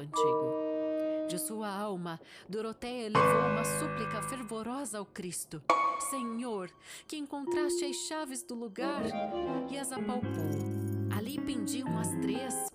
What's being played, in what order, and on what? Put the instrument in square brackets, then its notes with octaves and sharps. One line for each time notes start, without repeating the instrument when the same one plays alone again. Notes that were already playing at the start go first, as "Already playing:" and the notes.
[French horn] D#4 [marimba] A#4 B5 D6
[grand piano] G#1 B4 C6 C#6
[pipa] C#6
[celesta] F4
[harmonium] G3 E4 C#5
E2 G#2 D#3 A3 D#5
G#3 F5 G5
D2 F4 D5
E3 C4 C#4 E4 C5
[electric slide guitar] G#3 A3 G#4
G#2 G3 C#4 E4 F#4 C5
C#4 D#4
G2 E3 F#3 D#4 D#5 A5
C4 E4 G#4
G4 G#4 C5 G5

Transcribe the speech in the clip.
antigo. De sua alma, Doroteia elevou uma súplica fervorosa ao Cristo: Senhor, que encontraste as chaves do lugar, e as apalpou. Ali pendiam as três,